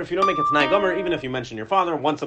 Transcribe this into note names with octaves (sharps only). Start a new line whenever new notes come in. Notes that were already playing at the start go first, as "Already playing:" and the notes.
D6
D#4